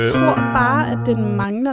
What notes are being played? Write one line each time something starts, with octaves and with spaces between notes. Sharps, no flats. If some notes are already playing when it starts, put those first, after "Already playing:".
C3
A#2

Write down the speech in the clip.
øh, tror bare, at den mangler